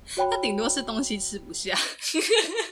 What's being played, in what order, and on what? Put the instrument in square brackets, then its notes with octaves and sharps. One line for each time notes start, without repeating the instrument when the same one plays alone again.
[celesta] F#4 C#5 G5 B5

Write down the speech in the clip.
她顶多是东西吃不下。